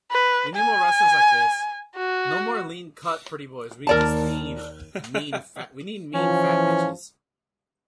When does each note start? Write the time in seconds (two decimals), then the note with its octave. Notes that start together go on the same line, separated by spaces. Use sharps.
0.11 B4
0.55 G#5
1.96 F#4
3.87 D#2 A#4 D5 A5
6.14 E3 F3 C#4